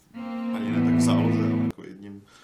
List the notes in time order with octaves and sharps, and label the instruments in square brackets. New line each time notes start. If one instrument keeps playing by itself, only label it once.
[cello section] A#3 C4
A2 E3 A3 B3